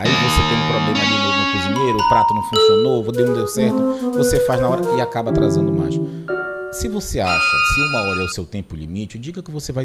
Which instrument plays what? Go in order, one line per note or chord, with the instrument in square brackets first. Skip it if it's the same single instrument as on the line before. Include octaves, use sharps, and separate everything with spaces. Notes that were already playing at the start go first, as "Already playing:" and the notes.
[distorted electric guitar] A#3 D#5
C#4
[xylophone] B5
A#5 B5 F#6
A4 E6
[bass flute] B4
G#4
A3
C4
B3
B4
B4
C5
F3
A#4
[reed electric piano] D3 E3 C#4 E4 G4
F#4 D5 F6
[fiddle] D#6 F6